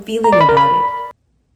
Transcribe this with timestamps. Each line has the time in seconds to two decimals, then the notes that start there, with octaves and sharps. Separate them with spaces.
0.24 A#5
0.32 D5
0.41 B5
0.49 A#4
0.57 B5